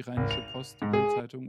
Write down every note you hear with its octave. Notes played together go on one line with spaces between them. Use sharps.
G#1
F7
G#2
G#4